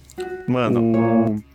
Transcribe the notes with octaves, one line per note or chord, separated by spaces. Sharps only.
F#4
A#2 C#5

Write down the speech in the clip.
Mano, O...